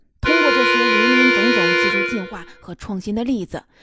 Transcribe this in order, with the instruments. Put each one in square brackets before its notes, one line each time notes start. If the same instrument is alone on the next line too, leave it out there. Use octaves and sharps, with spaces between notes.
[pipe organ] F4 A#4 B4